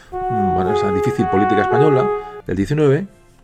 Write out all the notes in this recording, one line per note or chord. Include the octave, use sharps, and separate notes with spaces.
F#4
G#4
F#4
G#4